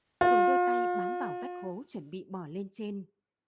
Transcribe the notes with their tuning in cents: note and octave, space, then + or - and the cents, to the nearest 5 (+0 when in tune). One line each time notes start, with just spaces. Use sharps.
F4 +35